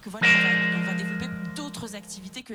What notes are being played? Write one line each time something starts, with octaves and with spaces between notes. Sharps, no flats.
F3 G#3 A#4 C5 D5